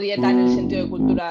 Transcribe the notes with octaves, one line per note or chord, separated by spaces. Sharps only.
B2
F#1
G#1